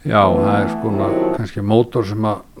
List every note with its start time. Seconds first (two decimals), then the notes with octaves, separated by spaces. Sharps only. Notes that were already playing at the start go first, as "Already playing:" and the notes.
0.20 E3 A3 B3
0.89 C3 D#3 F3 F#3 E4 F#4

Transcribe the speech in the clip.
Já, það er skona kannski mótor sem að